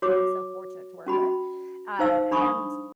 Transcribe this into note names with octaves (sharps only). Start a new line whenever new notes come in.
F#4 C#5 D6
C#4 F#4 B5
D#4 C5 F5 E6
D4 B5 C#6 D#6